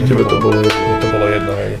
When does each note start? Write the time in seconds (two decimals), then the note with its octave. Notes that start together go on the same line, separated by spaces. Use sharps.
0.18 C#4 C#5
0.29 D5
0.33 D4
0.41 C#5
0.48 E4 B4
0.64 E4 A4
1.02 A4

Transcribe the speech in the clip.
mne Tebe to bolo jedno. mne to bolo jedno, hej.